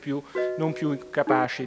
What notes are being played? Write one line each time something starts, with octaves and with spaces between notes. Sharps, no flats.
F#4 B4 D#5
D#4 G#4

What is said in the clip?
più, non più capace